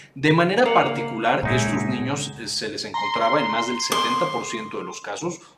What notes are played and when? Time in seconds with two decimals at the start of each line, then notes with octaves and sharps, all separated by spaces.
0.66 A#3 F5 F#5
1.43 F#2 A#2 G#3 D#4 E4
2.94 A#5 C6
3.92 C6